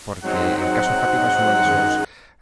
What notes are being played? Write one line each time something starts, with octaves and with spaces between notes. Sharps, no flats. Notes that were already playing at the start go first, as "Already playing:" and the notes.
G#2 F#3 C4 D#4 F#5
F#5
F#2 D#3 G#3 D#4